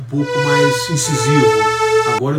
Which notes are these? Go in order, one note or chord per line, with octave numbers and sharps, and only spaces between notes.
B4
A4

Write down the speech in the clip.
pouco mais incisivo. Agora